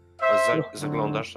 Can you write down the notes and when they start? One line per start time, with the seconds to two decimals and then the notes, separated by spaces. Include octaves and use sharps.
0.21 C5 E5
0.79 D3 F#3 C4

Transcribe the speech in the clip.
a za, No. zaglądasz,